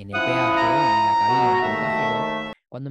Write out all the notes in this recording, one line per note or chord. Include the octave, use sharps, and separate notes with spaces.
F3 C#4 E4 F#5 D#6
A#5
B2 F#4
D#2 A3 E5